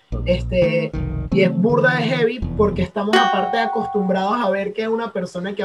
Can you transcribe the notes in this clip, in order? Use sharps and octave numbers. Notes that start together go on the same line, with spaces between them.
A#1
D#3 F#3 A3
F1 B1 D#3
C#3 E3 A3 C4
D3 E3
F1 E2
F#4 G5